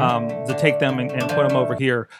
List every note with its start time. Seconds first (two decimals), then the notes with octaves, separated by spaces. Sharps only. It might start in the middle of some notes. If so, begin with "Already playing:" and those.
Already playing: A2 A3
0.09 D3
0.29 A3
0.49 D3 D4
0.69 A3
0.89 D3
1.09 A3
1.20 D4
1.29 D3 F3 F4
1.49 A3